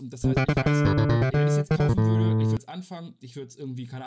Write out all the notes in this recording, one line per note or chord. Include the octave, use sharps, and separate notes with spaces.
C3
C3
D3
C3
D3
G2
A2
A#2
C3
D3
D#3
D3
A#2
A2